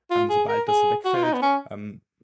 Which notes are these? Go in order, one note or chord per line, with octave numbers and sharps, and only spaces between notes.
F4
G#4
A#4
G#4
F#4
F4
D#4
B3
C#4